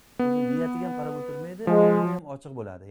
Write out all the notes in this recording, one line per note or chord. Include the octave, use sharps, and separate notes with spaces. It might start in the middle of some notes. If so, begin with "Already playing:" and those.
B3
F3 G#3